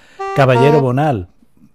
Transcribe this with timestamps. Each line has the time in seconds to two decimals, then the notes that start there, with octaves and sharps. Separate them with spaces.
0.20 G4
0.54 A#3 A#4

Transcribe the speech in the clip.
Caballero Bonal